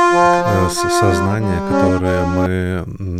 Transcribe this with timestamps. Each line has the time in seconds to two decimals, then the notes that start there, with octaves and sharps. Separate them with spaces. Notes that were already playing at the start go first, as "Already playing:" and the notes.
Already playing: F4
0.12 F3
0.44 F4
0.75 F4
1.07 G3
1.38 G3
1.70 C#4
2.02 C#4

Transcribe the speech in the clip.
э, сознания, которые мы